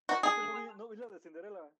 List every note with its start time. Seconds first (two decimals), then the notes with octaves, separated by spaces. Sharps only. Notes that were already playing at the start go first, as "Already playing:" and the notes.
0.09 F#4
0.23 G#4